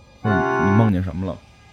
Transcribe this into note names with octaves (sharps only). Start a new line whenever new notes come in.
C3 C#4 F4 F#5